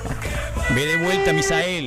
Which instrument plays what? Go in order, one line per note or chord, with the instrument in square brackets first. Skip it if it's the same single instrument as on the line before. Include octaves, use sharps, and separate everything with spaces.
[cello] B4
G4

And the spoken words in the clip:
Ve de vuelta, Misael.